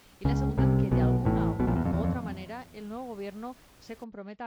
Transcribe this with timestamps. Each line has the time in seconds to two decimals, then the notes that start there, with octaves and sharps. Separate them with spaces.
0.25 C#2 C#3
0.58 C2 C3
0.91 B1 B2
1.25 A1 A2
1.59 B1 B2
1.67 A#1 A#2
1.76 E2
1.85 F2
1.93 E2
2.04 F2